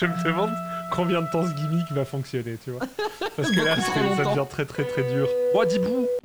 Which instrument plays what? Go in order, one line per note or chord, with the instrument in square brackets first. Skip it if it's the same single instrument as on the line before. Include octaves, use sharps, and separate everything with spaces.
[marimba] F3 [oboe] E5
[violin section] G#6
F#4
[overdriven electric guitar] B4 F#5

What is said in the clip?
Je me demande combien de temps ce gimmick va fonctionner, tu vois. Parce que là, ça devient très très très dur. Bon, Adibou,